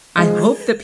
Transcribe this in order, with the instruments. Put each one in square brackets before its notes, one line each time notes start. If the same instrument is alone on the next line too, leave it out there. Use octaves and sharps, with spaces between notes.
[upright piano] F3 G#3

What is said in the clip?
I hope that